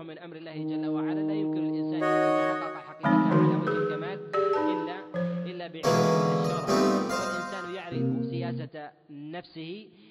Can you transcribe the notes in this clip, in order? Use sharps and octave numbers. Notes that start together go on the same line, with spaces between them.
D#3
F#4 C#5 D#5
D3 F3 G#3 A3 C4 D#4
D#3 F3 D#4 F#4 A#4
G#4 B4
G4 G#4 D5
D#4 B4 A5
F3 C5
B2 D3 E3 G#3 A#3 C#4
D#5
A#2 G3 A3 B3 C4 D#4
C5 D#5 F5
C3 A#3